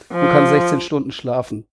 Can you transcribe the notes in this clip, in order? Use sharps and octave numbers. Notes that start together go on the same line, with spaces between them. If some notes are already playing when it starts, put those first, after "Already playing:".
F3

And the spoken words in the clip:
und kann 16 Stunden schlafen.